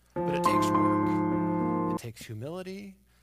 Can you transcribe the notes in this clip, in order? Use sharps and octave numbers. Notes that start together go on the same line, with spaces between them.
F3
G#2 C6
G#2 C6
F3
F3
A#3